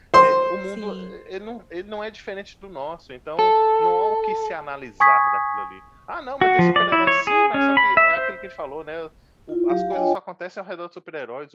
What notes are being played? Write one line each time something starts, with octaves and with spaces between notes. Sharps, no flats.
C5 C6
A4
G#5 C#6 D#6 G#6 B6
F#4
F3
D5
E4
C#5
G#4
C#4
B5
E5
C5
E4 F4
F#3 G4 F5
D4 F4 C#5 D#5 G5 G#5